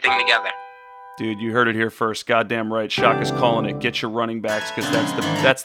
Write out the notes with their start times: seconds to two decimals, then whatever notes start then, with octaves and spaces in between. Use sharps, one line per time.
0.06 B4 G5
2.98 C#2 D3 E3 B3 C4 G4 A5 D6
4.48 A4 B4 C#5 G#5 A#5
4.61 E5
4.81 A#2 C#3 B3 C4 D4 G#4
4.93 F3 G#3 C#4 D#4 F4
5.21 G#2 D#3 E3 G3 A#3 D4
5.36 D#3 A4 D5 A#5